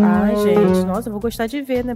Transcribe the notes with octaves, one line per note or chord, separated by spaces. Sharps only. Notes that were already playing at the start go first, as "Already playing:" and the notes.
Already playing: G#3
G#3
F#3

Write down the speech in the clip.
Ai, gente, nossa, eu vou gostar de ver, né?